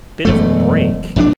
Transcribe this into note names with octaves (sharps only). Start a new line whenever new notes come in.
E1 F#2 A3
A#1 F2 F3 D4